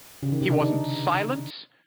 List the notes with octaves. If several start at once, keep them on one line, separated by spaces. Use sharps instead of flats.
C#3
D#3
C3
D4
D#4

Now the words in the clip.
He wasn't silent.